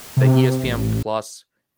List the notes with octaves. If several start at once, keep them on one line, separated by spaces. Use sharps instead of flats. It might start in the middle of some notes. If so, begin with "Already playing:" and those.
C3
A1